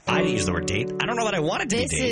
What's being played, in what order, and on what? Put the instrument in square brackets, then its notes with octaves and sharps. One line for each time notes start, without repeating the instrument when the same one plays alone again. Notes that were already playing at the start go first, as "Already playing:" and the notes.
[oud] D3 F#3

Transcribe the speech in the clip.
I didn't use the word date. I don't know that I wanted to This be date.